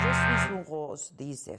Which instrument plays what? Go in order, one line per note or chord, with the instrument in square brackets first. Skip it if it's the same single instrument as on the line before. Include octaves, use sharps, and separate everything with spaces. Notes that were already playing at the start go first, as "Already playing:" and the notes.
Already playing: [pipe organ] E2 C3 F3